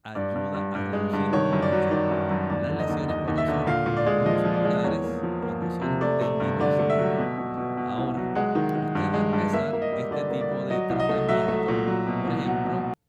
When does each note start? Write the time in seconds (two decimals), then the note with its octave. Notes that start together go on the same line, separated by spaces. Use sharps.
0.15 G2 D5
0.35 G2
0.54 G2
0.75 G2
0.93 G#3
1.13 G2
1.33 D#3 C#5
1.52 F#2
1.62 D5
1.72 F#3
1.91 D#3 D5
2.11 F#2
2.31 F#2
2.50 D#2 D5
2.70 D3
2.79 D#5
2.89 D#2
3.08 D#2 D#5
3.28 D#2
3.38 E5
3.48 D3
3.67 A#2 F5
3.86 A#2
3.97 D5
4.06 G#3
4.25 F3 D#5
4.45 F3
4.55 D5
4.65 G#3
4.84 E2 C#5
5.04 A#3
5.23 F3
5.42 A#3
5.62 F3
5.81 C3
6.01 A3 D5
6.21 A3
6.40 G2
6.60 D3 D5
6.79 A3
6.90 E5
6.99 F#3
7.18 B2
7.38 B2
7.58 B2
7.77 B2
7.97 C2
8.17 F#3
8.35 G#3 F#5
8.55 D#3
8.75 D#3
8.95 G2
9.14 G#3
9.33 G2
9.53 A#3 E5
9.73 A#3
9.82 D#5
9.92 G3
10.11 D3 D5
10.30 A#3
10.41 D5
10.51 G3
10.70 F#3 D#5
10.89 C2
10.99 D#5
11.09 A3
11.29 F#3 E5
11.48 A3
11.68 A#2
11.87 F#3
12.07 B2
12.27 C2
12.46 F#3 F#5
12.65 B2